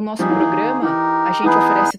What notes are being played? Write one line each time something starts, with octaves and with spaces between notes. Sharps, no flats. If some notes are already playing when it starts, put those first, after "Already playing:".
F3 G3 A#3 D#4 G#4
E3 F#3
E3
D#3
E3 D#4 G4 A#4
E3 B3 D#4 G#4 B4